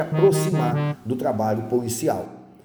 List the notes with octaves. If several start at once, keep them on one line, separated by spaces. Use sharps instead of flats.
D#3
D#3
D#3
D3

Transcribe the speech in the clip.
aproximar do trabalho policial.